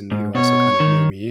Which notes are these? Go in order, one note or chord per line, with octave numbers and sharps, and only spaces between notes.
G#2
B2 C#5
D#3